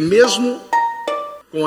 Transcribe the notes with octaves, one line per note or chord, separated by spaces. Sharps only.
G3
A#5
D5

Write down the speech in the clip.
mesmo com